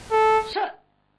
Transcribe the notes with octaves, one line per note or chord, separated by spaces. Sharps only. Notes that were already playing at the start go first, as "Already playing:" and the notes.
A4